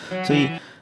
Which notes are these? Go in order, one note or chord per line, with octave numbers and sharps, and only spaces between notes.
F#3
E3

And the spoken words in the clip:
所以，